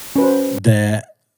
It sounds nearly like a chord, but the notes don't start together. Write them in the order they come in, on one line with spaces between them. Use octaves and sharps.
C#4 B4 F#4 C5